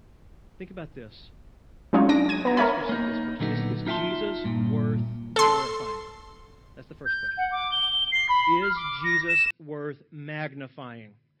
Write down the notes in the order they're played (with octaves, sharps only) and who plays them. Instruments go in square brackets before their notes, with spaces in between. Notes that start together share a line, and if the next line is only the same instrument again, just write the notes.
[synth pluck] F#3 G#3 C#4 D#4 F4 C#5
D4 A#6 D7
G#6 D#7
B3 A#5
A#4 C#5 E5 G#5 B5
[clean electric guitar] A#3 D#4
A#2 D3 F#3 G3 B3 D#4
D#4 F4 E5 G5 A5 C6
G2 A#2
[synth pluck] A4 C6
[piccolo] G6
F#5
D6
G7
C7
B5
F6
D6
A#6
E7